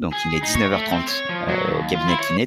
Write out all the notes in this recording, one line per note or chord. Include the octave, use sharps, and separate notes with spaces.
G#4
D#4
C#5
A3
C4
C#5
F3
F#3
D#2
F4
E4
C#5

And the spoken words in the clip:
Donc, il est 19h30 au cabinet de kiné.